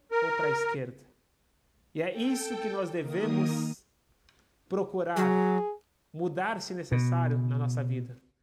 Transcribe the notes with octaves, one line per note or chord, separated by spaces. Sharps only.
A#4
A4 G5
D#3 A#3 A#4 D#6
F#3 G#4
B2